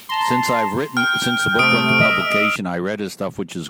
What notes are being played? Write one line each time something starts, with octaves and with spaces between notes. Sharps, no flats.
A5 A#5 C6
G5 F6
C3 A3 D#6 D7
D#5 E5